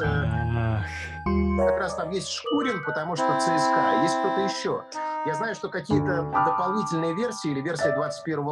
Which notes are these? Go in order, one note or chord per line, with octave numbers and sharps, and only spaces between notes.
E2 D#3 G#5 G6
D#2 G3 F4 C6 C#7
A#4 C#5 E5 F#5 G#5 A#5
D5 D#5
A#4 B4 D6 D#6 F#7
C6 E6 G6 B6 C#7
D#5 A5 F#6
C4 E4
D#4
D2
G5 A5 B5 D6 D#6 F6
D5 E5 A6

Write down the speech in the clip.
Э, как раз там есть Шкурин, потому что ЦСКА, есть кто-то еще. Я знаю, что какие-то дополнительные версии или версия 21